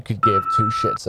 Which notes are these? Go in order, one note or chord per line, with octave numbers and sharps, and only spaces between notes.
E6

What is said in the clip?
could give two shits